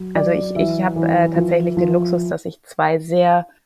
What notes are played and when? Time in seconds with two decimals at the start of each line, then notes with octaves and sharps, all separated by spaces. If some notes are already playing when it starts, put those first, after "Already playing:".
Already playing: F#3
0.15 F#3 D5
0.56 E3 E5
0.96 E3
1.36 F3
1.77 F3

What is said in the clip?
Also ich, ich habe äh, tatsächlich den Luxus, dass ich zwei sehr